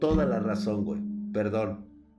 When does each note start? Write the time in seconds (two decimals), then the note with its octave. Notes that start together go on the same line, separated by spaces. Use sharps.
0.10 F#3 G#3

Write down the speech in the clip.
toda la razón, güey. Perdón.